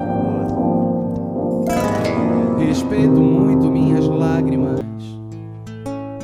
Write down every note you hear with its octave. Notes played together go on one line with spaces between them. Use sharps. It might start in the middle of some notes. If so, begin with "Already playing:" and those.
Already playing: G#1 G2 F3 A#3 G5
G#1
G2 F3 A#3
G#1
G2 F3 A#3
F5
G#1 D#5
G2 F3 A#3
F2
C3 D#3
F2
C3 D#3
F2
C3 D#3